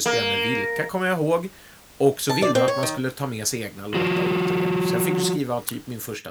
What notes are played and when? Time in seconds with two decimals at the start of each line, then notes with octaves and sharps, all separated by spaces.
0.06 A#3
2.29 A5
2.42 D5
2.55 C4
2.68 C#5
2.83 D#3
3.95 F3 F4 F#4